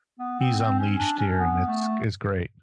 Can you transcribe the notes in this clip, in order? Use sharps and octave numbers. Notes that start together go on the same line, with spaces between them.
B3
C4
C4
C#4
D4
C#4
B3
A3